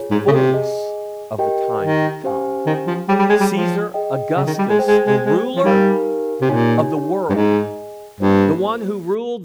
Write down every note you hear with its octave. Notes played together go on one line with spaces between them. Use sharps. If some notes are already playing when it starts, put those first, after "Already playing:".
Already playing: F4 G#4 C#5 G#5
G#2
C#3
C3
G#4 D#5 G#5
G4 A#4 D#5 G5
D#3
C#4 G4 C5 F5 G#5
D#3
F3
G3 G#4 C#5 G5
G3
G#3
G3
F3
G#4 D#5 G5
C#3
D#3
G3
G#3
G#4 C5 G5
G#3
G#3
G#3
F3
G3 D#4 G4 A#4 F5 G#5
C3
A#2 D#4 G4 C#5 G#5
G2
G#2 G#4 D#5 G#5
G2 A#3 F4 C5